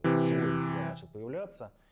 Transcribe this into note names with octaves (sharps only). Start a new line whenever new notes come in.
C3 E3